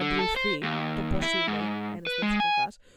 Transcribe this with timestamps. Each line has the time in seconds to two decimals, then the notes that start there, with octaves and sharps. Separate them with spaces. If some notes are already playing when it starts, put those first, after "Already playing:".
0.01 D3
0.19 A4
0.36 C5
0.63 D#2
1.22 E4
1.48 G#2
2.07 B4
2.22 G#3
2.40 G#5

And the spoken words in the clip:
αντιληφθεί το πώς είναι ένας τέτοιος καυγάς.